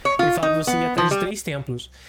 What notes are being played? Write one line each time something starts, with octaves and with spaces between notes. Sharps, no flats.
C#5
F4
D#4
B3
F3
G3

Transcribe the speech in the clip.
ele fala pra você ir atrás de três templos.